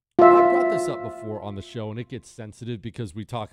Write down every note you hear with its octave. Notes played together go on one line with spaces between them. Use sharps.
F4 E5